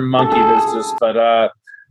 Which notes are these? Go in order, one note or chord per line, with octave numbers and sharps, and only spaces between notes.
A4
G#4